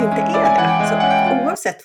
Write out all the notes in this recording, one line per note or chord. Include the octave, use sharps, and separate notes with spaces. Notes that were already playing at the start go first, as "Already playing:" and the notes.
Already playing: E3 G#3 E4 C#5
C#4
E4 D5
G#5
E3 F#5
G5
G#3 G5
C#4 F#5
G5
F4